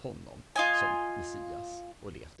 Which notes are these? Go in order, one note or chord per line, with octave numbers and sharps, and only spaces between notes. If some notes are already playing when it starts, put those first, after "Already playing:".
F4 D#5 G#5